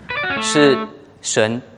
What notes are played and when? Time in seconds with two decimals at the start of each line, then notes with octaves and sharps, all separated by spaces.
0.10 B4
0.17 D5
0.23 F#4
0.30 C#4
0.36 A3